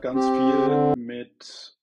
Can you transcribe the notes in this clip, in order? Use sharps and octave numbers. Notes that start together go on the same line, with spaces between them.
C4 G4
D3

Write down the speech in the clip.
ganz viel mit,